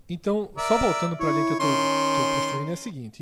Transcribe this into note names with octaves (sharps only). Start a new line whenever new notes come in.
A#4 D5 E5
E4 C#5
D#3 C#4 C6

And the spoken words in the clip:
então só voltando para a linha que eu tô construindo, é a seguinte.